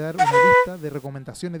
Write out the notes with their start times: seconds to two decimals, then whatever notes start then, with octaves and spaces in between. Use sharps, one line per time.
0.19 F#5
0.26 A#5
0.32 B4